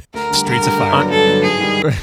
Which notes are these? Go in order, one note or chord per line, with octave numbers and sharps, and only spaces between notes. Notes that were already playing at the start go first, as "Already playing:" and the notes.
D2 A#4
D3 G3
D2 A#4
D3 G3
G2
D3 F#3 B3 D4
G2 A4
D3 F#3 B3 D4
G#2 G#4
D#3 G3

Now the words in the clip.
Streets of Fire.